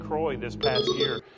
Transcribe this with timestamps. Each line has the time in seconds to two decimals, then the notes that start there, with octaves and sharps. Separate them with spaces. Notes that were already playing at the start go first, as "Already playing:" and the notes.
Already playing: A1 G#2 E3
0.63 C#2 B2 A3 A4
0.75 G#4
0.87 F#4
1.00 A4